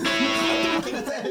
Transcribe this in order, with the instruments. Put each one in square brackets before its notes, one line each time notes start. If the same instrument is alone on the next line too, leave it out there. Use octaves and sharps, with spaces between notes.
[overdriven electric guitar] E4 C#5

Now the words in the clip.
נכון, אתה מכיר את זה?